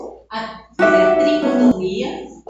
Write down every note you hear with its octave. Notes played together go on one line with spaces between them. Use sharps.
D#4 F#4 G4 E5
B3 C#4